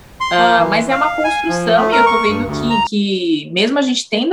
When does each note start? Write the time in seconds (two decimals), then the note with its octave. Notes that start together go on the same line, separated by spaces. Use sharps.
0.21 C6
0.38 A#3
0.59 E3
0.90 F5
1.24 G#5
1.49 F3
1.76 A3
1.92 A#4
2.06 C#6
2.28 G2
2.44 D2
2.70 A#5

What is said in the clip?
Uh, mas é uma construção e eu tô vendo que, que, mesmo a gente tendo